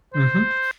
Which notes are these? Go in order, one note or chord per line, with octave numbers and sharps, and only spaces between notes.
C5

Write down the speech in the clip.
Mhm.